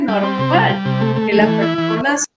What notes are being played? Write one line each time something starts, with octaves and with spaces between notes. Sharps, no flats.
G3
C4
C3
G3
G3
C3
A3
A3
A3
E3
E4
E3